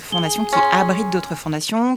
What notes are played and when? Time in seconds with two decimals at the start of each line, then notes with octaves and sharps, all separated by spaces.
0.12 G#4 G7
0.53 C#4 G#5 C6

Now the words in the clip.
fondation qui abrite d'autres fondations.